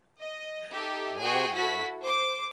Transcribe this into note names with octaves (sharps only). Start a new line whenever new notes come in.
D#5
D#4 G4 A4 E5
F#4 G#4 G5 G#5
E4 F#4 A4 B6
C5 D6